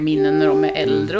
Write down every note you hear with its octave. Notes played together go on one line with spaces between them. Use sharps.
G4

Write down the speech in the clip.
minnen när de är äldre